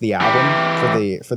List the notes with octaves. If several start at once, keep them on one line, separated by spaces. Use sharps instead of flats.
E3 G4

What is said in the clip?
the album for the for